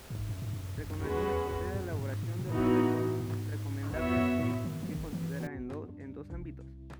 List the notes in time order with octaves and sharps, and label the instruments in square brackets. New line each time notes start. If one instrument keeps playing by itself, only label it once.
[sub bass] G#2
F#2
G#2
F#2
F#2
[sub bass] E2 [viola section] G#3 C#4 F#4 B4
[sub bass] F#2
F#2
G#2
A2
B2
[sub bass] A2 [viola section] E3 B3 D#4 F#4
[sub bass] G#2
[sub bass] E2 [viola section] B3 F#4 C#5 E5
[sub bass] F#2
A2
D#3
E3
D#3
E3